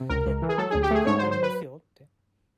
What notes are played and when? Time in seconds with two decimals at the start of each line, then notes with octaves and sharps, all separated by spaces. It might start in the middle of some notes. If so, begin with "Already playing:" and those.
Already playing: C3
0.09 C#2 A#4
0.26 C#2
0.42 E3
0.49 G#4
0.58 F#3 A4
0.70 D2 G#4
0.83 G4
0.91 A3 G#4
1.06 G#2 C#5
1.19 C5
1.23 F#3
1.31 C5
1.43 B4